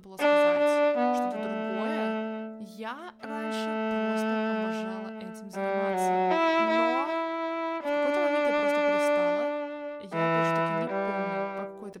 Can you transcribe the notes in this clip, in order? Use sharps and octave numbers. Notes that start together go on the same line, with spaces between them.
D4
D4
B3
A3
A3
G3
F#3
E4
E4
E4
D4
E3
G3